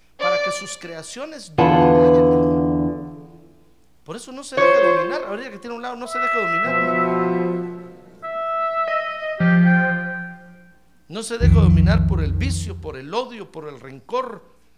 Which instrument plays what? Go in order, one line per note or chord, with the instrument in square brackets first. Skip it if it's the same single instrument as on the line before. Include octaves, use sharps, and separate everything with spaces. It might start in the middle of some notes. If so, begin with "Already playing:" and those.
[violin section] D5
[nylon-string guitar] E2 D3 F4 B4 F#5 A5
[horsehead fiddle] F4 C5 [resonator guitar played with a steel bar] C#5
[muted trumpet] E5
[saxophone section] B2 F3
[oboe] E5
[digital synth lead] D#5
[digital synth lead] F3 [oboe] G4
[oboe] G5
[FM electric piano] B1 F2 D#3 F3